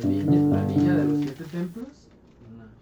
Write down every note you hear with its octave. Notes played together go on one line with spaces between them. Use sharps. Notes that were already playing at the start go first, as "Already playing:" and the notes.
G2
D3
G2
D3